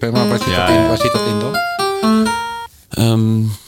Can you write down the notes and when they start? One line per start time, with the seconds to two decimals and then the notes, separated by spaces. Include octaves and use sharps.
0.15 G#3
0.41 C4
0.68 E4
1.00 D5
1.15 G#3
1.54 F5
1.79 G4
2.03 A3
2.26 A#4